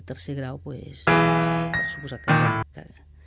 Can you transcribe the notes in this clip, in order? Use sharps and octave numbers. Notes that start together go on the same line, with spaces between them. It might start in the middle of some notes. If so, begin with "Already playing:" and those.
B1 E3 G#4 D7
A#6
A#2 D#3
A2